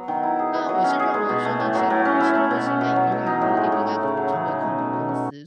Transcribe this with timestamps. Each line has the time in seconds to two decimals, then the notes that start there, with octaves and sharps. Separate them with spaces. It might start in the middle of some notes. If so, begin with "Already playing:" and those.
Already playing: F#3 B3
0.08 D#3
0.23 E4
0.39 G#4
0.54 B3
0.69 F#3
0.84 C#4
0.99 G#4
1.14 G#3
1.29 B2
1.45 A3
1.60 A2
1.75 F#3
1.90 A2
2.05 C#4
2.21 E4
2.35 A3
2.51 B2
2.66 C#4
2.81 B2
2.96 F#3
3.12 B2
3.26 D#4
3.41 A2
3.57 G#3
3.72 A2
3.87 A3
4.03 C#3
4.17 F#3
4.32 C#3
4.48 D#4
4.63 B2
4.78 A3
4.93 B2
5.09 C#4